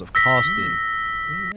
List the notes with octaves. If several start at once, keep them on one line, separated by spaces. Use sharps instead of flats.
E6 A#6 B6